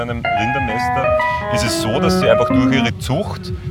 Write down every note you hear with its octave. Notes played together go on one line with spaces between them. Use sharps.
F5
G#5
B3
D#5
B5
G#3
E4
F#3
D#5
C4
A#3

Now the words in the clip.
einem Rindermester, ist es so, dass sie einfach durch ihre Zucht